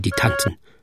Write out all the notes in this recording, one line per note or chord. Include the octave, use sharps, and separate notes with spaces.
C#5 F6
C7 F7